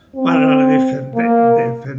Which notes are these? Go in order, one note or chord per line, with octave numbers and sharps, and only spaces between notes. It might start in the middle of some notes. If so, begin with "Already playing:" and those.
C4
A#3